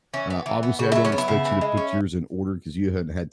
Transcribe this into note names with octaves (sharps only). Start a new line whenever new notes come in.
E3 C#4
B3
E3
B3
C#3 F#4
F#3 E4
C#4
B3
E4
C#3
E3
G#3
C#4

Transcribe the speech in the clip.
Uh, obviously, I don't expect you to put yours in order because you hadn't had